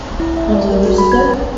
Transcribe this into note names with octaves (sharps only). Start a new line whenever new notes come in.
E4
E5
D5
A#4
F#4
B5
G#6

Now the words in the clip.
unsere Lüste